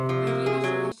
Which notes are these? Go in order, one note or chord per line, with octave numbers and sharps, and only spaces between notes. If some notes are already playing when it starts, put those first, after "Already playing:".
Already playing: C3
F3
A#3
G#4
F#3